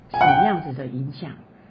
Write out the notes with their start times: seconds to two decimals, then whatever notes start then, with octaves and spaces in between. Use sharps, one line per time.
0.14 G#5
0.21 F#5
0.28 G5